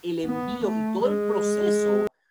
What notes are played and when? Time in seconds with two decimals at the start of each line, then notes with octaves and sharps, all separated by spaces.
0.26 B3
0.66 A3
1.05 G#3